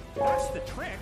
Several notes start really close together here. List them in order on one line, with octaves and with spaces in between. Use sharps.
C#5 G#5 C5